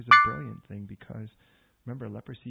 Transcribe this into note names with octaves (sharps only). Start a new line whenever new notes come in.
D6 F#6 A6 C7 C#7